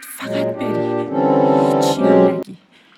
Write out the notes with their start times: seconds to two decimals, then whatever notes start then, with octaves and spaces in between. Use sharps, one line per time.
0.22 A#2 F#3 G#3
0.54 A#2 D4 G4
1.08 D3 E3 G3 C4 C#4 A4
1.97 B2 F#3 G#3 C4 C#4 G4